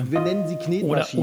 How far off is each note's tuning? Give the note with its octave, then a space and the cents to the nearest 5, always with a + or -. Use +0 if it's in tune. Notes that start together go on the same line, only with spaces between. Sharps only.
F4 +0 D#5 +0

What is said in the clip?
Genau, wir nennen sie oder, Knetmaschine.